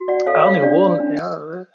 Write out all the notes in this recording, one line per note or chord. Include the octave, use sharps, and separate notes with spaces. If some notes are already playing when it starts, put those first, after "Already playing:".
Already playing: F#4
D5 F#5
A4 C#5 F5
C#5 F5
D4 D5
D4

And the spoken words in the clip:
aan gewoon ja,